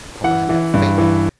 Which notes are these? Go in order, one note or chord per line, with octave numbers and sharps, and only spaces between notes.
E3 F#5
E3
G2
E3